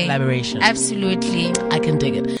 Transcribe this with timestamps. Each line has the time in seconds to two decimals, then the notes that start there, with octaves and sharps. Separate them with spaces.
0.01 A#3
0.26 G3
0.52 C3
0.76 C3
1.02 A#3
1.27 G3
1.45 C5
1.53 A#3 G4 A#4
1.78 G3
2.03 C3